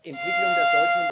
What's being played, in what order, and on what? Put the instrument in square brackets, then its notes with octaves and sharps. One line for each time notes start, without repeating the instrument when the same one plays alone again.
[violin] F5